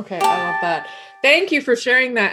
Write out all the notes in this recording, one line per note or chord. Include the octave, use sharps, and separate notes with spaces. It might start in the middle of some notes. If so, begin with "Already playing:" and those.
G4 A5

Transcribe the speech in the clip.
Okay, I love that. Thank you for sharing that.